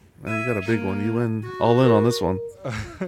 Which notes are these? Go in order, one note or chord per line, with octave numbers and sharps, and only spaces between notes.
E5 G#6 D#7
A#3
F#4
A#4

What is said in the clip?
man, you got a big one. You win all in on this one.